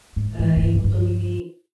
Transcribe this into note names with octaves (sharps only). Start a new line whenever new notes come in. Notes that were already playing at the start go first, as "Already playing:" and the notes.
G#2
G#2
G#2
G2
F2
G2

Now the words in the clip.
eh, je potom jiný.